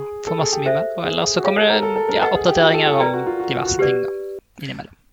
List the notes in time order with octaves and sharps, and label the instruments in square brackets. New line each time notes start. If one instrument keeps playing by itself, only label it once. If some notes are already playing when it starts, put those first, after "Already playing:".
Already playing: [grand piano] G#4
A4
G#4
G4
[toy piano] A4 C5 E5
[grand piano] G#4
F#4
[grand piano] G4 [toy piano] G#4 C#5 F5
[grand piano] A4
A#4
A4
A4
A#4
[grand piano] A4 [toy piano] B4 D#5 F#5
[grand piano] G#4
G4
F4
A4
A4
[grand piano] A#4 [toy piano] B4 D5 G5 A#5
[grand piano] F#4
F4
F#4
F#4
[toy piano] G4 B4 D5